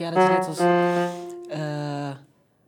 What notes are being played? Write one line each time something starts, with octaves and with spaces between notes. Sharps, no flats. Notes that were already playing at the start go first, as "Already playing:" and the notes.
F#3
F3